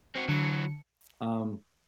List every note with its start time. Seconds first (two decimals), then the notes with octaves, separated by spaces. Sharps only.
0.15 C4 F#4
0.29 D3 E3 F#3 C#7